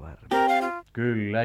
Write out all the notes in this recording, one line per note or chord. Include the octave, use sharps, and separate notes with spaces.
C4 G4 A#4
F5
F4